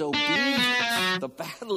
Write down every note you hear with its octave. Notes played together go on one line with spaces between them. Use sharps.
D4
C#4
B3
A#3
F#3